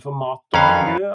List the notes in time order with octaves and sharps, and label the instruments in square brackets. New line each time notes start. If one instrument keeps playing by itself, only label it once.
[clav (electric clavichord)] F2 C#4 F5 [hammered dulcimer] D3 G#4 B4 [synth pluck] A#5
[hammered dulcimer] F#2